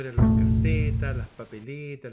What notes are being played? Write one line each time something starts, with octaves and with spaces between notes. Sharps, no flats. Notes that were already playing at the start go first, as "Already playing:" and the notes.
E1 A1 A3